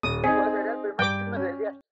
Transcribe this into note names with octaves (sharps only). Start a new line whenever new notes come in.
D#1 D#6
C4 D#4 G#4
G2 G5 D6
C#4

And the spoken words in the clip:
pues sería el primer chisme del día.